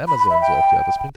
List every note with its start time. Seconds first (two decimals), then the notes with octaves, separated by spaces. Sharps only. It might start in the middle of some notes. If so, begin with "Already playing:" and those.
0.08 B5
0.19 B5
0.30 E5
0.41 G5